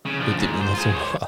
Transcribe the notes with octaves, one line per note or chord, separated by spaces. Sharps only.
C#3
F3 D4
G#2
C5
F4 G#4
C5 C#5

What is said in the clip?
ute i midnattssola.